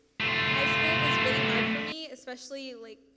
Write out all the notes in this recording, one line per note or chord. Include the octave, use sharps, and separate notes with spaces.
A3 F4